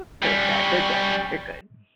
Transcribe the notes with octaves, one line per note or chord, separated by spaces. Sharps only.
G3 C#4